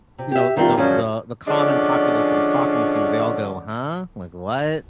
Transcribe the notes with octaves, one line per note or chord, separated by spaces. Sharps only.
C3
G4 E5
F2 D#3 G3 C4 E4 F4
F#2 D3 F3 G#3 C#4 F#4
D3 F3 G#3 C#4 D4 D5